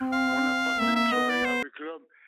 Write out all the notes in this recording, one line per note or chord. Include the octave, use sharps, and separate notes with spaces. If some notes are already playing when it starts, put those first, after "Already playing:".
Already playing: C4
F5
A#3 E5
E5
B3 D#5
D5
C5